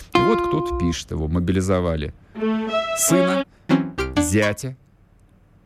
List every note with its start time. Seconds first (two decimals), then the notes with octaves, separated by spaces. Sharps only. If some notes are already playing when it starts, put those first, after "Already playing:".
0.15 F4
2.37 A3
2.70 E5
3.10 C#4
3.69 E3 F#3 C4 C#4
3.98 C2 G4 C6 F6 D7
4.16 D4 D5 F#5 G#6
4.42 B5 C#6 G6